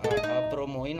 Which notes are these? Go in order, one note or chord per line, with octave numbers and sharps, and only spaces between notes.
A4
G#4
D#5
D#4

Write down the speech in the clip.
uh, uh, promoin